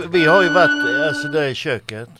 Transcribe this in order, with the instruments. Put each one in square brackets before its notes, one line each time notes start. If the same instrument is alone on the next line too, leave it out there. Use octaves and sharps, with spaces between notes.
[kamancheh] D4 F#6